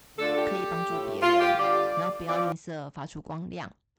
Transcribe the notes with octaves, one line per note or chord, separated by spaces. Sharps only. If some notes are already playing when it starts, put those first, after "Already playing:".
D3 A3 D4 F4 A4
G4
A2 A3 F4
F4
G4
D3 G3 F4 D5
F3 C4 F4 D5